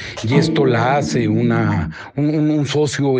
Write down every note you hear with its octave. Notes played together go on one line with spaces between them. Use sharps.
D#3 E3 A3 A#3 D4